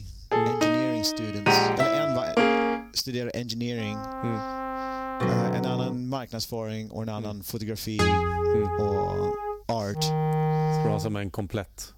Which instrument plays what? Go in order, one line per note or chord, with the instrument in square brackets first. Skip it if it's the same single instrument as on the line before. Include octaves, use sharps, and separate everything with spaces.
[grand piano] G#4 A4
D#4
A#1 G#3 G4 F#5 A#5 D#7
E4 E5
A#3 C#4 G#4
[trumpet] C4
[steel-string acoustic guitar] B2 D3 F#3
[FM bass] F2 [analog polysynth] G#4
[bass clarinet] D#3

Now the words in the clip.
mm. engineering students. Eller en var, studerade engineering. Mm. Uh, en annan marknadsföring och en annan mm. fotografi mm. och art. Så det var som en komplett...